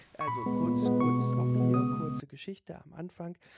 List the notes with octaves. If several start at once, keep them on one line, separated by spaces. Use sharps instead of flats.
C#6
A#2 B5
G#3 B3
A#2
G#3 B3
B2 C#6
G#3 B3
B2
G#3 B3
C#3 D#6
G#3 B3